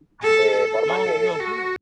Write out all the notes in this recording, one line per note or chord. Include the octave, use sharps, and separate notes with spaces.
A4
A4
F#4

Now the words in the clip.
Eh, por más No, que. no, ¿cómo?